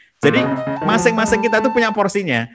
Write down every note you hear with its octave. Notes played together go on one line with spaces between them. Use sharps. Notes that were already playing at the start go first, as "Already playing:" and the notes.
A#2
B2 D#5
C#3
C3
D#5
C#3
D#3 A5
F#3
F3
G#3
G3
A3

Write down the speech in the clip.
Jadi masing-masing kita itu punya porsinya.